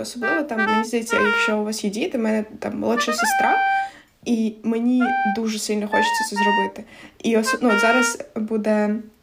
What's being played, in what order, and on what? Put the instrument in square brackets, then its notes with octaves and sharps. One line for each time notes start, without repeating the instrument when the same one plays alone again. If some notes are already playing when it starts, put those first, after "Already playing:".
[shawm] G4
G4
A4
A#4
C5
A#4
D5
D#5
F5
A5
G5
F5
G5
A5
A#5
A5
A#5
C5
A#4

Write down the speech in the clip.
Особливо там, мені здається, якщо у вас є діти, в мене там молодша сестра, і мені дуже сильно хочеться це зробити. І ос... ну, зараз буде